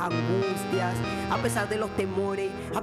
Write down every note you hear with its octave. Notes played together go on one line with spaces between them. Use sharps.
A#2 D#5
G3 D#5
A#2 F5
G3 D#5
A#2 C#5
G4
G3
G2
G3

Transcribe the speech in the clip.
angustias, a pesar de los temores, a